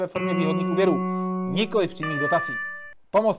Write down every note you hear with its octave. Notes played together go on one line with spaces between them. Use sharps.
F#3
D5